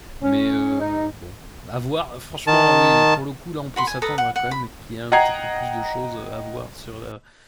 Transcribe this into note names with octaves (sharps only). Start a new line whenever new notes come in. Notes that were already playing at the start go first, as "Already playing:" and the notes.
C#4
D#4
D#3 A5
F#4 B5 C6
G#5
A4 B4 A#5 D#6
F#5
F#5
B5
D#5 F#5 G5 A#5 G#6 C7